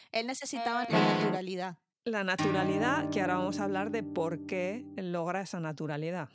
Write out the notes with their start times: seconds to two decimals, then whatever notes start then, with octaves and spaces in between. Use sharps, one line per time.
0.56 A#3
0.88 D#3 F3 G#3 A3 B3
2.38 G2 D#3 G3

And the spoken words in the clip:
Él necesitaba la naturalidad. La naturalidad, que ahora vamos a hablar de por qué logra esa naturalidad.